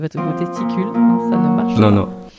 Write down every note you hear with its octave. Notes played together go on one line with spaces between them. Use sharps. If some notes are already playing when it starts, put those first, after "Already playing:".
F3 C4
A#2
A#2 A#3
F#3